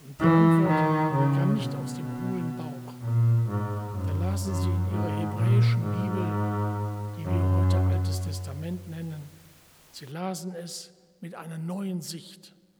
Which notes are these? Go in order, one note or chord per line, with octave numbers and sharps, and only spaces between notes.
E3
D#3
C#3
B2
A#2
G#2
F#2
F#2
G#2
A#2
G#2
F#2